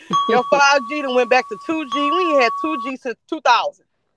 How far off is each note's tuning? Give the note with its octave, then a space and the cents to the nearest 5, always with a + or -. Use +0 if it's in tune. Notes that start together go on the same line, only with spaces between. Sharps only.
C#6 +30
C#6 +25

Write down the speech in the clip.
Your 5G then went back to 2G. We ain't had 2G since 2000.